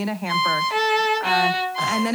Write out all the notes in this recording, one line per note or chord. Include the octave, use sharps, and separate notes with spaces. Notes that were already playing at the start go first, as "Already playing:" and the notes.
C6
A4
F#4
C6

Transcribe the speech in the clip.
in a hamper. Uh, and then